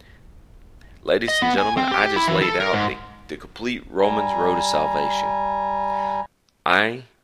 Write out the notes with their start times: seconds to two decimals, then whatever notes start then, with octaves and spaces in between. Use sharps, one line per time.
1.28 D#5
1.42 B3
1.58 G#5
1.77 C4
1.91 G4
2.16 E4
2.28 E3
2.42 A4
2.60 A#4
2.73 G#2
3.97 G3 G#5 A#5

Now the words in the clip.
Ladies and gentlemen, I just laid out the the complete Romans road to salvation. I